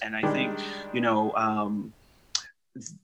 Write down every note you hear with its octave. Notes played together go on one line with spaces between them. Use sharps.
D#3 G3 G#3 D4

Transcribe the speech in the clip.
And i think you know um,